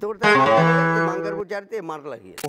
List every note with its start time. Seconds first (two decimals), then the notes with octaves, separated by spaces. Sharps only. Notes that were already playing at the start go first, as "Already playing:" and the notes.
0.23 G#3
0.35 C3
0.46 A2
0.57 E3